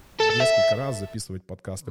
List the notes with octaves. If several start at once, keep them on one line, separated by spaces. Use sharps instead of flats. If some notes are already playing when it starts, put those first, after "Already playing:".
A4
A4
E5